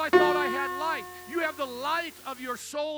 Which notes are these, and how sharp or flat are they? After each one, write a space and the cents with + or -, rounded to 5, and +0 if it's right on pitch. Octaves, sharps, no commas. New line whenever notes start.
F#4 -45